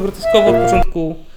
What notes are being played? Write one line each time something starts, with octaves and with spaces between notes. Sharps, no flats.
E5
A#2 A#3
E5
F5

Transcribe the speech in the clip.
groteskowo od początku